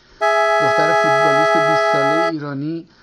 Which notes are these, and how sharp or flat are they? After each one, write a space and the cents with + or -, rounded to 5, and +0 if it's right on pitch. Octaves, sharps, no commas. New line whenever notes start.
G#4 +0 E5 +0 G#5 +15